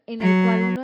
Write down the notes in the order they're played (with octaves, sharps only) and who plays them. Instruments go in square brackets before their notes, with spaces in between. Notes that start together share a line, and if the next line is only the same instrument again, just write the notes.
[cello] F#3